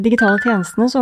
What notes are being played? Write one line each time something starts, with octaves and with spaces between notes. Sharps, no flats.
G6
F#6
A6
F6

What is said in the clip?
digitale tjenestene så